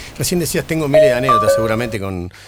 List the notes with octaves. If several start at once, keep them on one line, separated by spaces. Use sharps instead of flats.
D#5
D6
C#5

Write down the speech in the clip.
Recién decías, tengo miles de anécdotas seguramente con,